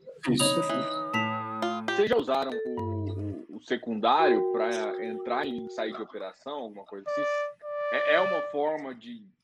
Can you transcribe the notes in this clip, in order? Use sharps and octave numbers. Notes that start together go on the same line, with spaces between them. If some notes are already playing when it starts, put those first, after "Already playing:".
D#4 C#5 B5 D#6 F7
E3
A2 A5 B6 F7
F4
F4 G4
A4
G2
F#4 A#4 G5
D5
D5